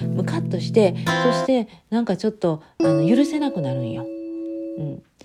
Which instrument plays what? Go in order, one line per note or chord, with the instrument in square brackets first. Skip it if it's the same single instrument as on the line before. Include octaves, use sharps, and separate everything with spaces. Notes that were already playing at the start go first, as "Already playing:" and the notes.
[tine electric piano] B2 E3 A3
[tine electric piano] E3 [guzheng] C4 E4 F4
[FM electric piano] E4 C#5